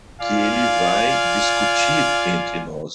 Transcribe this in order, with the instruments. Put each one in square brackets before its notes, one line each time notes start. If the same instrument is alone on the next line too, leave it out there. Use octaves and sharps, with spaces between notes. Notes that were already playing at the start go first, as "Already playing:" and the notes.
[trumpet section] F4 D5 F5 G#5